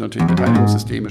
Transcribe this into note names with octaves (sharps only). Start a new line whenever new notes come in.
E2
F2
F#2
A#2
G#2